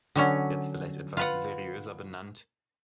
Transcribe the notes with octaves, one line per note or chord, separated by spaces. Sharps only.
D3 F#3 C#4
F4 B4 F#5